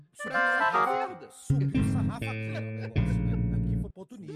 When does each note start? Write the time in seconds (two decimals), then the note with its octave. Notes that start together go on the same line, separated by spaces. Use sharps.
0.20 D5
0.34 C5 D5 F5
0.60 C5 E5 A5 B5
0.73 F#3 A#3 G#4 A#4
0.86 C4 F#5
1.50 C#3
1.74 F1 G#2 D3 C4
2.21 A2
2.96 A#1 A2 C#3